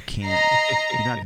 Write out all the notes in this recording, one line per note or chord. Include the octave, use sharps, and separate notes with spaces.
D#5 A#5 C7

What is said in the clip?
can't. you don't have to